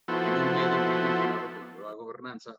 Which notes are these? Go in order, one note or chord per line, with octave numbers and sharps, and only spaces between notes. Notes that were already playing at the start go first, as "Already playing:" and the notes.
F3 B3 E4 F#4 A4 C5